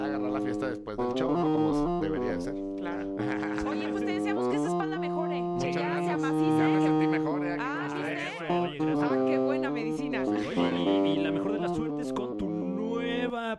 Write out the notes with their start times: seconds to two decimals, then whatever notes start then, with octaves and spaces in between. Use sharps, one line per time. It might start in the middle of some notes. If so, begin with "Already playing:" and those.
Already playing: G#2
0.98 B2
1.13 C3
1.28 D3
1.35 F3
1.43 D#3
1.57 D#3
1.71 D3
1.86 F3
2.00 D#3
2.16 B2
2.30 F2
2.45 G2
3.19 G#2
4.37 B2
4.52 D3
4.66 F3
4.81 D#3
4.96 F3
6.14 D#3
7.32 D3
8.49 F3
8.79 D#3
8.94 D3
9.09 C3
9.68 D3
9.82 D#3
9.98 D3
10.11 C3
10.26 G#2
10.56 F2
10.71 F2
10.85 G2
11.15 G2
11.44 G2
11.59 F3
11.74 D#3
11.89 D3
12.03 C3
12.18 B2
12.33 G#2
12.41 G2
12.47 G#2
12.62 F2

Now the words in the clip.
de agarrar la fiesta después del show, ¿no? Como debería de ser. Claro. Oye, pues te deseamos que esa espalda mejore. Muchas que ya gracias. se amacice. Ya me que- sentí mejor, ¿eh? Aquí Ah, con ustedes. Eso, oye, gracias. Ah, qué buena medicina. Sí, Oye, oye. y, y la mejor de las suertes con tu nueva